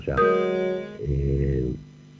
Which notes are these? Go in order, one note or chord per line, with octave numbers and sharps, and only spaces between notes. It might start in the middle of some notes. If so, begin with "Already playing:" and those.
F#3 G#3 A#4 D#6 G6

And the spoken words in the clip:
sea, eh,